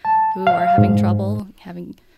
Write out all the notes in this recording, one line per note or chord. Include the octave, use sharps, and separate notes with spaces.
A5
F5
G#2